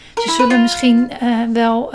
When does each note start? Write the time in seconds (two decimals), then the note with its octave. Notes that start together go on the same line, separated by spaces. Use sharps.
0.17 A#4
0.28 E4
0.39 B4
0.50 F4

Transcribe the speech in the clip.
Ze zullen misschien uh, wel.